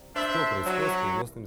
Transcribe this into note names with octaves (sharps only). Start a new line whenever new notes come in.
D4 C5 E5
F#3